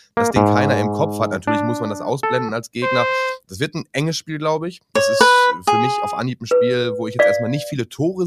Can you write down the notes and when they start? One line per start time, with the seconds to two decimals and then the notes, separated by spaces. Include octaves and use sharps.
0.17 A#3
0.36 G#2
1.47 D4
2.23 A4
2.83 C5
4.95 C#5
5.21 B4
5.67 G#4
6.51 B4
7.19 D5 F5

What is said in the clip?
dass den keiner im Kopf hat. Natürlich muss man das ausblenden als Gegner. Das wird ein enges Spiel, glaube ich. Das ist für mich auf Anhieb ein Spiel, wo ich jetzt erstmal nicht viele Tore